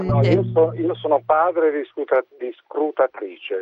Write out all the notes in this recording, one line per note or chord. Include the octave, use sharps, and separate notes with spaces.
A#2 F#3